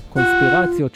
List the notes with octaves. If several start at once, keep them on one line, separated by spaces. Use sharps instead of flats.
F4 F#5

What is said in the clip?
קונספירציות,